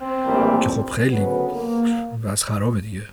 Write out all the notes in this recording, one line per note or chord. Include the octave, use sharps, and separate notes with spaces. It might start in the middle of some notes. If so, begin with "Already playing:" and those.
Already playing: C4
A#1 A2 E3 G3 A#3
D2 C#3 F#3 B3
A#3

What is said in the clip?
که خب خیلی وضع خرابه دیگه.